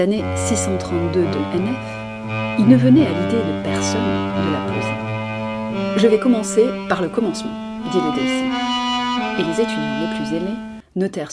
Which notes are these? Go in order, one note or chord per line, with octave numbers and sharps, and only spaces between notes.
F#2
F#2
G2
A2
A2
C3
G2
G2
G2
A2
A2
G3
G3
A3
B3
C4
B3
A3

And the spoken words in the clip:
année 632 de NF, il ne venait à l'idée de personne de la poser. Je vais commencer par le commencement, dit le DIC. Et les étudiants les plus ailés notèrent